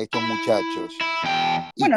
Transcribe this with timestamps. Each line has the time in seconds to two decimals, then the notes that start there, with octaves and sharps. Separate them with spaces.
0.14 E4
1.01 E4
1.24 E2 G5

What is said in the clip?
estos muchachos. bueno,